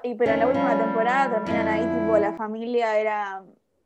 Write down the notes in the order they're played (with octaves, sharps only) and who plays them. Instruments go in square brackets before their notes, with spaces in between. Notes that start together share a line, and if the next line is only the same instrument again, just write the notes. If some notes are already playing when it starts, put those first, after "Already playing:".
[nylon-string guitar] F2 D#3 [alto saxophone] C#4
[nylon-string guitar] F3 [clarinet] G3
[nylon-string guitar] F2 D3 G#3 [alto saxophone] E4